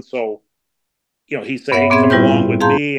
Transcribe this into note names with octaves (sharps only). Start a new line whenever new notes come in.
G2 B3 C#5 E5 F#5
A#2 B3 C4 G#4 E5 G#6
A2 G3 E4 F4 B4 G6
G#4 F5 A5 A#5 C6 G6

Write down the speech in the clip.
So, you know, he said, "Hey, come along with me,"